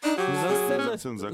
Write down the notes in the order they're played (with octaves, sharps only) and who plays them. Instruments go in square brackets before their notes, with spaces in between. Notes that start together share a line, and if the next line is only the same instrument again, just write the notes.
[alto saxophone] D4 [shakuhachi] D#4
[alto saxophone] F#3 [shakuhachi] G4
[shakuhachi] A5
G#4
[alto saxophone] C#4